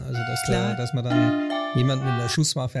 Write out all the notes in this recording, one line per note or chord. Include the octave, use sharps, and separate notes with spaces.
F5 F#5
D4 F4 D#5 E5
D5 E5 G5 G#5
F#4 G4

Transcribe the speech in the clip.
Also, dass, da, dass man dann jemand mit einer Schusswaffe,